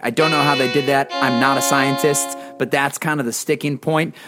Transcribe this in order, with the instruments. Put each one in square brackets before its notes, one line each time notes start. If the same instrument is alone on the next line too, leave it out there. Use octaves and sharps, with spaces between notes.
[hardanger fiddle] F#4 B4
C#4 F4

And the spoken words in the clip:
I don't know how they did that. I'm not a scientist, but that's kind of the sticking point.